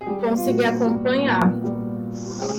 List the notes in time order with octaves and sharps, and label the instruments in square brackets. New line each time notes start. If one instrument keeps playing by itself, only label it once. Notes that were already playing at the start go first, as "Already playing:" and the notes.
[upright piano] G#4
[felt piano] G3 [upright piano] G4
[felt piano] B3
[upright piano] F4
[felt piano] A#2 [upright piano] F#4
[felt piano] A#2
G3
B3
A#2
A#2
G3